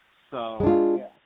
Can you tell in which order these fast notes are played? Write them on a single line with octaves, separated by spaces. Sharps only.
G#3 D4 F4